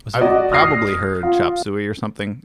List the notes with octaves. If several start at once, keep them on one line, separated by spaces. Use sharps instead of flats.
F#4 D5 D#5
D#6 F6 A#6 C7
F4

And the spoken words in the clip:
Was I've probably heard Chop Suey or something.